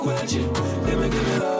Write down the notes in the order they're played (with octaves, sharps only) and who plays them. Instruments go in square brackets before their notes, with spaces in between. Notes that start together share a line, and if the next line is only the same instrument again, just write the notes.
[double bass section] C3 D#3 A#3